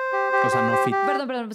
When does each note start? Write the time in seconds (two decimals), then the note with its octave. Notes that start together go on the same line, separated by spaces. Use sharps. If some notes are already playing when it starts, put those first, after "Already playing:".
Already playing: C5
0.13 G4
0.32 G4
0.52 G4
0.72 G4
0.91 G4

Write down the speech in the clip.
O sea, no fit. Perdón, perdón.